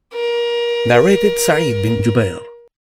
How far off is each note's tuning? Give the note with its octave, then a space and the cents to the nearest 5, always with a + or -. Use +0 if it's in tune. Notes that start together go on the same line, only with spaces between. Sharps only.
A#4 +30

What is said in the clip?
narrated Sa'id bin Jubair.